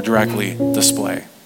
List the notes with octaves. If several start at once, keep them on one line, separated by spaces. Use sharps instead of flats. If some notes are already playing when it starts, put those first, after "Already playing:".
Already playing: B4
A#2
C#4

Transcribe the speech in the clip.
directly display.